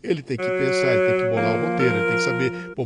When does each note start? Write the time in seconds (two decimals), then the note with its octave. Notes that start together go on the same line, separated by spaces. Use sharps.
0.39 F#3 C#5
1.37 F3 A#3
1.79 A#4